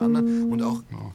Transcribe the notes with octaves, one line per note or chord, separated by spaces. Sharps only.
A#3